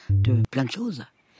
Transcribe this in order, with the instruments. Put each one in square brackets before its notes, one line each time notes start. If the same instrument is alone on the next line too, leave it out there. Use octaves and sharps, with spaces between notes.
[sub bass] G2
A2